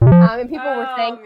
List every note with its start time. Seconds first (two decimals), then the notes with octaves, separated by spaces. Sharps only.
0.02 A#2
0.07 C3
0.12 F3